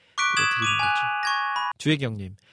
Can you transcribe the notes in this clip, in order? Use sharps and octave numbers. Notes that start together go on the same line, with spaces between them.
C#6 D6 F#6 B6 D7
D#6 G#6 E7 F#7
D6 D#7 F7
G#5 F#6
C#6 G#6 A#6
B5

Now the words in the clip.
끌어들이는 거죠. 주혜경님,